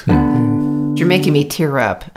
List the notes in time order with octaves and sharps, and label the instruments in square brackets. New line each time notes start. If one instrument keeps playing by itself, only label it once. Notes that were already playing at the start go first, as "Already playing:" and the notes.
[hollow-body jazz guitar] D3 B3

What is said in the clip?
Hmm. Hmm. You're making me tear up.